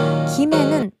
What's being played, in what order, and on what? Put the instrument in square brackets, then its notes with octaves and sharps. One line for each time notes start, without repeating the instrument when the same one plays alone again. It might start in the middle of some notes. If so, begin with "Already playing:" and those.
Already playing: [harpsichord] A#2 F#3 A#3 C#4 [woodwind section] D#3
[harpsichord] G#2 D#3 F#3 C#4 F#4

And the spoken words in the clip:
김해는